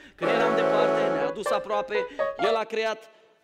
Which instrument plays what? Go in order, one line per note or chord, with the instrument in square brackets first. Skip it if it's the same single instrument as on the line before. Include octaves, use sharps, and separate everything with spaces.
[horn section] E3 A3 C#4 F#4 [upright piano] C5 D5
[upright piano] B4 C#5
C5
C5
B4
C5
B4 C#5
C5 D5
C5
B4
C#5 D#5
F5
D5 E5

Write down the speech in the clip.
Când eram departe, ne-a adus aproape. El a creat,